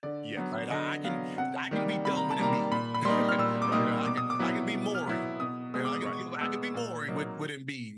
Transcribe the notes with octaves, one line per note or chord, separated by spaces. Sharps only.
D3 D5
F#3 B3
D3 D#5
F#3 B3 F5
C3 F#5
D#3 G3 A#3
C3 B5
A#5
A5
D#3 G3 A#3 A#5
A#2 B5
B5
G3 A#3 D#4 C6
F6
A#2 E6
D6
G3 A#3 D#4 D#6
B2 D6
D#6
D6
F#3 B3 E4
B2
F6
F#3 B3 E4
B2 D#6
G#3 B3 D#6
D6
D#6
B2 C#6
G#3 B3 E6
A#2
F#3 A#3 D#4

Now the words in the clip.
Yes. Right. I, I can I can be done with Embiid. Right. You know, I can I can be Morey. And I can Right. feel I can be Morey with with Embiid.